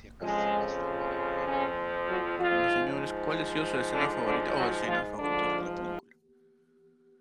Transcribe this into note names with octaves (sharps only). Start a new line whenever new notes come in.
F2 C#3 F3 G#3
C#3 C#4
F#3 F#4
F3 F4
G#2 F3
D3 D4
D3 D4
F#3 F#4
F3 F4
G#2 D3 F3 D4